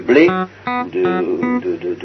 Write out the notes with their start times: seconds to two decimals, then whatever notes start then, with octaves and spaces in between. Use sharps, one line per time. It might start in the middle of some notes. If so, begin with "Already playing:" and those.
0.28 F#3
0.67 B3
1.05 F#3
1.43 B3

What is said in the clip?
blé ou de, de,